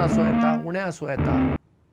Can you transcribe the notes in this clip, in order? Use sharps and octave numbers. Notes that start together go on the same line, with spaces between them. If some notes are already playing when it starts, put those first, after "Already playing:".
Already playing: F1 D#2 D3
A3
A#3
F1 D#2 D3
C4